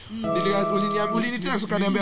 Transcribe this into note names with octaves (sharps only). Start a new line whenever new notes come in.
E3 G#3 E5 D6